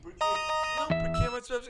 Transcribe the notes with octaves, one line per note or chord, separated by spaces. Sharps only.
D#5 A#5 D#6
E2 E5
E6